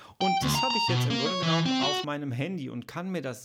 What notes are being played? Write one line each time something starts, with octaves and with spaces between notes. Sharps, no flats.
G5
D2
A#5
A#5
B2
A#3
C#5
E3
C4
F#4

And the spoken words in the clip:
Und das habe ich jetzt im Grunde genommen auf meinem Handy und kann mir das